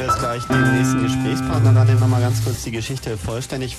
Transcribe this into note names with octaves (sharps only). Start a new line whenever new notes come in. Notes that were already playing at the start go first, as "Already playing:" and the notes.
E6
C3 G6
A2